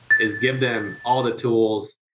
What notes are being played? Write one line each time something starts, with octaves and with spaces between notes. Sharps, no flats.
A6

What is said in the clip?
is give them all the tools.